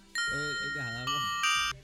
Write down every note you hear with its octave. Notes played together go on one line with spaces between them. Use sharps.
F6 A#6
D6 F#7 G7
D#6 G6 D7 F7 F#7